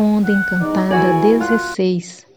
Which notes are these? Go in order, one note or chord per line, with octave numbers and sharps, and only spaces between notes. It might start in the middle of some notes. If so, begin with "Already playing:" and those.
F#5
E2 G#2 D#4 D5
E2 E3 E4 F#4 D5 G#5
F4 F#5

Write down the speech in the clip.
onda encantada 16